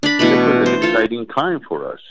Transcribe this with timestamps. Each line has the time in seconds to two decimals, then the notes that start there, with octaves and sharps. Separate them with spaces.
0.03 D4 D5 B5
0.19 B2 E3 A3 B5
0.66 C5
0.82 F4 A4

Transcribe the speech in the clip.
this was an exciting time for us.